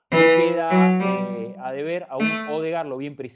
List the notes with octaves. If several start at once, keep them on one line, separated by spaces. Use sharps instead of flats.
E3
F#3
G3
A3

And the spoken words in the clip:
Me queda eh, a deber a un Odegar lo bien